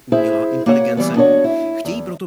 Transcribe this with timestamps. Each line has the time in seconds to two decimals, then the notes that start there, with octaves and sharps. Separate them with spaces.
0.12 E4 G#4 C5 E5
0.66 A#3 F#4 C#5 F#5
0.97 E3 G3 B3
1.16 B3 D4 F#4 A4 C#5 F#5
1.44 E4
1.85 E2